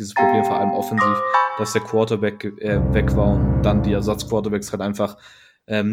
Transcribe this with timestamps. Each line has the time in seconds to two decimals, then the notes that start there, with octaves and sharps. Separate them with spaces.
0.16 B3 G4 F5 G5 A#5 A6
0.98 C5 C6 D6 D#6 A#6
1.34 G#5 B5 C#6 E6 G6 A6
2.66 C2 F2 A#2 D3